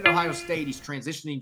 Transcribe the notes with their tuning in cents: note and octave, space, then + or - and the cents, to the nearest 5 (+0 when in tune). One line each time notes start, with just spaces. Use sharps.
F4 -25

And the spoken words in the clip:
at Ohio State. He's transitioning